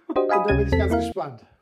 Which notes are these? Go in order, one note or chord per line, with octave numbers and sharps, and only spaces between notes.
D4 F#4 G4 C5 D#5
D#5 F5 G#5 B5 D#6
C#2 C3 C#4 G4 G#6 D#7
E2 C4 A4 B6
A#3 E4 A#4 F5